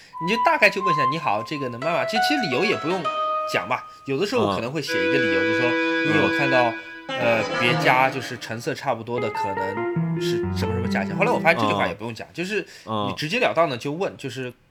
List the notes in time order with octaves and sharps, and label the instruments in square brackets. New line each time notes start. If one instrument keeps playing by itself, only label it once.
[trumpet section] B5
C6
[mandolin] E5
F#5
C#5
E5
D#4
D#5
[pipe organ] E4 B4
[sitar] C4
F#2 G#3
C4 D4 B4
A#3 C4 E4
D#3 A#3
C#3 D#4
[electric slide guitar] G#4
A5
A#4
F4
E3
F4
F#2
A4
G3
E3
G3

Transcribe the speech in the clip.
你就大概就问一下你好，这个能卖吗？其实其实理由也不用讲吧，有的时候可能会写一个理由，就说因为我看到。呃，别家就是成色差不多的，可能是什么什么价钱。后来我发现这句话也不用讲，就是你直截了当的就问，就是